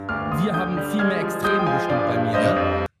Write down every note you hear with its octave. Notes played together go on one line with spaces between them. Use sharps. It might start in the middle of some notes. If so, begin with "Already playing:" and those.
Already playing: G2
D2 D6 F6
D2 C6 D#6
D3 D#6 G6
G3
G#3 F6 G#6
F3
G#3 D#6 G6
G5
F3 F5 G#5
G2 D5 F5
G2
G3 C5 D#5
F2